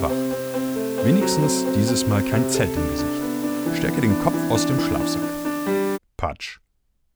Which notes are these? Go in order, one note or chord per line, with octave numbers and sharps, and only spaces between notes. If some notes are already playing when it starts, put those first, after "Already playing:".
Already playing: C3
C4
C4
C4
A3
C4
F#3
C4
C4
C4
C4
C3
A4
D4
D4
B3
D4
E3
B3
D4
E3
D4
E3
D4
D4
D4
G3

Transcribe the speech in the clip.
wach. Wenigstens dieses Mal kein Zelt im Gesicht. Stecke den Kopf aus dem Schlafsack. Patsch.